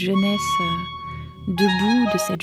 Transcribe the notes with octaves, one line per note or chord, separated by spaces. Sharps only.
C#6
G#5
A#5
G#5
D#5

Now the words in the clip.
jeunesse. Euh, debout de cette